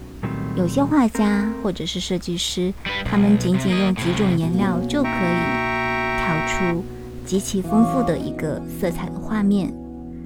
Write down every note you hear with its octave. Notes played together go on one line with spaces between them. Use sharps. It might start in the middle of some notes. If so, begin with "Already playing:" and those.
A#2 D#3 F#3 G3 A3 C4
A3 C4 A#4
G3 B4
B1
C3
A#3 D#5
A2 C3
E5 G5 A#5 C#6
F5 C#6 D6